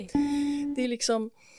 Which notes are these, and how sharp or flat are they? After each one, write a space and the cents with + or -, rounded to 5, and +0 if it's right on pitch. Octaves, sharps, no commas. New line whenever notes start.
D4 -40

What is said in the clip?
det, det är liksom...